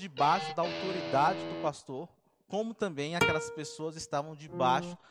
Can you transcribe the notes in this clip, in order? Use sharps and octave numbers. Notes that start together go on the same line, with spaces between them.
A#4 G5
E4 G#4 D5
A#4
F3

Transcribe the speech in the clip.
debaixo da autoridade do pastor, como também aquelas pessoas estavam debaixo